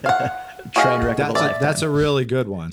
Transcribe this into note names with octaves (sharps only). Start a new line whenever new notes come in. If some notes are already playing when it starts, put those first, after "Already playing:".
F5 F#5
F#4 G#4 D#5 F5
D5 E5